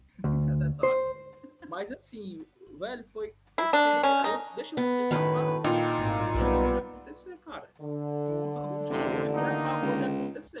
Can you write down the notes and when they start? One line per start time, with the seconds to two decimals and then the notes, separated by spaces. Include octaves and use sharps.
0.24 D2
0.83 C5
3.58 E4
3.73 D4
4.03 C#4
4.24 D#4
4.77 B3
5.11 F#2 A2 D#3 B4
5.64 A#2 D#4 F4 G5
5.96 G#1 A2
6.35 B1 G3 B3
7.81 D3
8.89 A1 F2 C3
9.32 D#3 A#3 D#4
9.82 C#2